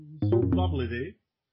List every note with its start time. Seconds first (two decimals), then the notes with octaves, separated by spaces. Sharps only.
0.22 G#2
0.32 A#2
0.42 F#2
0.52 F2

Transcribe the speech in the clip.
jsou dva vlivy.